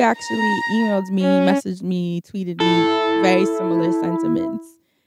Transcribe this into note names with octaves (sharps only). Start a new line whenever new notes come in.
A#5
C#4
E4 A4